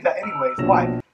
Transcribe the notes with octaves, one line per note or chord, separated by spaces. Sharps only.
D#5
A#5 E6 F6
A#1 B2 D4 C#5 A#6 E7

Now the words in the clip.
that anyways. Why?